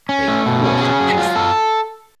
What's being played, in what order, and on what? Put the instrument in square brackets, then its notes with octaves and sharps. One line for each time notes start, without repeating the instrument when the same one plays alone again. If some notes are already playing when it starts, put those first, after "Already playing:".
[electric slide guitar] C#4
A3
B2
C#4
G#4
F#3
F4
A4